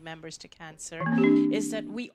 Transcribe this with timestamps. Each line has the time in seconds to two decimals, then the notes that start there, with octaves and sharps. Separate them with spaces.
1.00 E3
1.06 A#3
1.12 C4
1.18 G4
1.24 D4